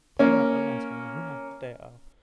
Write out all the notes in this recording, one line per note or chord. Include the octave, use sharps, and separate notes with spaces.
A#3 C#4